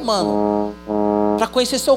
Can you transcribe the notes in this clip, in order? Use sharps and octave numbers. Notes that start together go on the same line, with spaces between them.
G#2
G#2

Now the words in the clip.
mano? Para conhecer seu